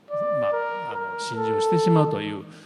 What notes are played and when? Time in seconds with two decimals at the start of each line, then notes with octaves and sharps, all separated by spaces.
0.11 D5
0.53 A#4
0.94 A#4
1.36 A4